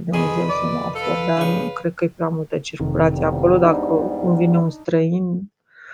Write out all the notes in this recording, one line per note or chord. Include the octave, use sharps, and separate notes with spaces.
F2 C3 D#3 G#4 B4 B5
D5
A4 B4 F5
G2 C#3 C#6
F1 D#3
E2 G#2 G3
D4 D#4